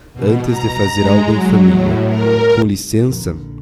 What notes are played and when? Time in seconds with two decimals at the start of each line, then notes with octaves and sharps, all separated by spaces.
0.13 B2
0.44 A#5
0.94 G#3
1.30 F#3
1.68 A2
2.07 A#4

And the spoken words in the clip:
antes de fazer algo em família. Com licença,